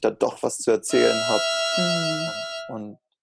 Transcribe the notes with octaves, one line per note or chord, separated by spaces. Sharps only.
E5 F6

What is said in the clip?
da doch was zu erzählen habe. Mhm. Ähm, und